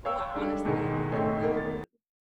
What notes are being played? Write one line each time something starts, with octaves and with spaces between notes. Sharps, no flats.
C#5 F5 G5 E6
G3 G#3 D4 A4
E2 G#2 B2 D#3
A1 A3 C4 D#4 C#5
D#3 A#3 B3 D#4
A6